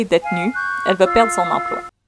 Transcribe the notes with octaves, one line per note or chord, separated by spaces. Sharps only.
F5 G#5
C#6 F#6 G6
F4 F5 E6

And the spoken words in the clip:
et détenue, elle va perdre son emploi.